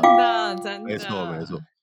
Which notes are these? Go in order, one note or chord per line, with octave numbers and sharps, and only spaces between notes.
F4 F5 G5 D6